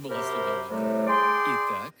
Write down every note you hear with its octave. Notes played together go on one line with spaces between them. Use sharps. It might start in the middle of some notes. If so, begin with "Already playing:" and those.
F#2 C3 G4 A#4 C5 B5
A2 C3 G3 A3
G#4 D5 G5 C6